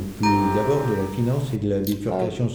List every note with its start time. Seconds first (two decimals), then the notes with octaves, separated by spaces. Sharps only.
0.23 F2 E3 G4 A#5